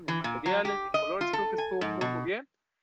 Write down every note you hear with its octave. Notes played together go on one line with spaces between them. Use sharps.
E3
A#2
F#3
G4
D#5
F4
A4
G#5
G#2
B2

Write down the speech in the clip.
ni en materiales, ni en colores. Creo que estuvo muy, muy bien.